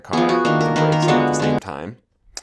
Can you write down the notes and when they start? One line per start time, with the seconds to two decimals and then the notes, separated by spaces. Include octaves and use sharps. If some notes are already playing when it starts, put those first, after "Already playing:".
0.13 F3 B3 G#4
0.29 F#4
0.45 D#3 A#3 D4
0.61 A#4
0.76 D#3 A#3 B4
0.92 A#4
1.02 F4
1.08 D3 G#3 B3 F#4
1.39 D3 G#3 B3